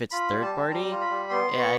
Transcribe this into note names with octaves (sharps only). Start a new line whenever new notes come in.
F4 B5
G3
A5
C4
G3 A#5
F4
B5
G3
B3 C6
B3
C#6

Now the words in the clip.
it's third party, I